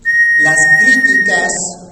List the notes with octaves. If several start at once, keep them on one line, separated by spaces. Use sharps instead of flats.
A#6